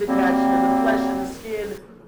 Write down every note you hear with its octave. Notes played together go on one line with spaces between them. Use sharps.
F#3 G3 A#3 C4